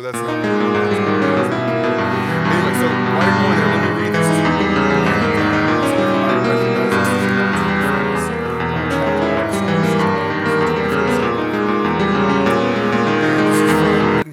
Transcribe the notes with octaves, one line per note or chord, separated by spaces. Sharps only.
A#2
D#4
G#3
A#2
G#2
G3
D#3
C#4
B2
E4
A#3
B2
G2
G3
E3
G2
B2
B3
G3
B2
G2
G#3
E3
G2
G#2
G#3
E3
D#4
E2
G3
C#3
E2
G#2
A#3
D#3
D#4
A#2
C#4
G3
E4
B2
A#3
G3
B2
G2
B3
G3
G2
E2
G3
C#3
E2
E2
A#3
B2
E2
D#3
C#4
G#3
E4
G#2
G3
E3
A#3
G2
G3
D#3
A#3
E2
G3
C#3
B3
A#2
D#4
G#3
A#2
E2
G3
C#3
C#4
A#2
B3
G#3
A#2
D#3
D#4
G#3
D#3
E2
G#3
B2